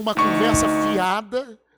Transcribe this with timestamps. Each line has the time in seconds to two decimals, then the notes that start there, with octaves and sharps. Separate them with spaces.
0.17 D2 D#4 C#6